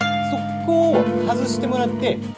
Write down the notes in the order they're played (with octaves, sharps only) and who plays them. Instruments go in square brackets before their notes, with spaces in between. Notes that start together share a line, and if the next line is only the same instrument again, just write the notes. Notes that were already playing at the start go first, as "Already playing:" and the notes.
[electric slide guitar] G#2 D3 [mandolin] F5
[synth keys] A3 F4 B4 [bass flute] A#3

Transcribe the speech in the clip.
そこを外してもらって